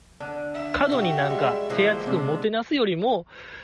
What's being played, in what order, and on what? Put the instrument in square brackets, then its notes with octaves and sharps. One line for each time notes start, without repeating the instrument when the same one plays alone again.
[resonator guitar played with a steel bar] D3 [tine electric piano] D4
[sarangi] E5
[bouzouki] F#4 G4
[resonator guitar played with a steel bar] G3 [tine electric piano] G#3
[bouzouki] D3 A#3 C5 [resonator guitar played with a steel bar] E3 F3
[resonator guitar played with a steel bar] C3 D4